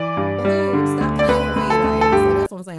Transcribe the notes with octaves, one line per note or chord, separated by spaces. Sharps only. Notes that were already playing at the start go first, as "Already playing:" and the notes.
Already playing: E3 D5
G2
G3
D3
D2
D5
D2 B4
D2
A4
D2
A4
G2 G4